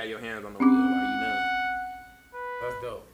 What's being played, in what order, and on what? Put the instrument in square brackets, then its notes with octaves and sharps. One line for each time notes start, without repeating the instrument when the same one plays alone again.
[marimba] C4 C#4 D6 [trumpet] F#5
[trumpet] B4